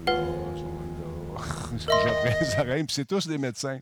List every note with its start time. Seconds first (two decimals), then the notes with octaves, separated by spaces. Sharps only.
0.07 D#2 G#3 F4 B4 F#5
1.88 A#4 D#5 E5 C6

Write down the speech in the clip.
là, sont là, je après ça puis c'est tous des médecins.